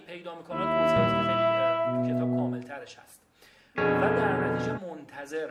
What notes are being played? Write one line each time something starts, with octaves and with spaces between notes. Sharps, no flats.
D#2 E4 E5
A#2 G3
B2
F2 B2 D3 C#4 G#4